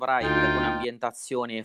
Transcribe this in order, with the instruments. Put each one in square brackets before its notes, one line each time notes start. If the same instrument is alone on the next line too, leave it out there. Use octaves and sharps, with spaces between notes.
[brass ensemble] D2 G5 [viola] D#4 F4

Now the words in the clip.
write con ambientazione